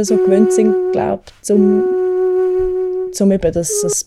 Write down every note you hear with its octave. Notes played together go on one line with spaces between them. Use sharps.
F#4
F#4
A4
G#4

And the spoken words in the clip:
so gewöhnt sind, glaube zum, zum eben, dass das